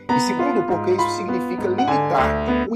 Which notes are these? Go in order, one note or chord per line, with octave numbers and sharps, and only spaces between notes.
B3 A#5
F4
G#2
F4 B5
B3
G#2
F#5
D3 G#5
D2
B3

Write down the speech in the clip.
E segundo, porque isso significa limitar o